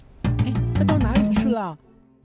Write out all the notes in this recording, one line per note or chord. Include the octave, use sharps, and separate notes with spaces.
A#1
A2
A#1
G2
G#1
A#1
G#3
A3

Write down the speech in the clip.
哎，他到哪里去了？